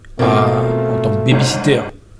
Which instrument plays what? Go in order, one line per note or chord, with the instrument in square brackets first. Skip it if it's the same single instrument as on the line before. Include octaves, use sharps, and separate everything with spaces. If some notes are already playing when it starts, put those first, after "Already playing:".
[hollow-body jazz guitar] B2 [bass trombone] A3 [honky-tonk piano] A#3 C4 F4
[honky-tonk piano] G1 G#2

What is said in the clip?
à, en tant que babysitter.